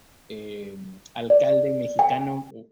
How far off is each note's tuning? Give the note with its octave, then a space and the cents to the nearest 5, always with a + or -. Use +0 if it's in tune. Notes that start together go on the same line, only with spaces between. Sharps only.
D5 +0
G5 +45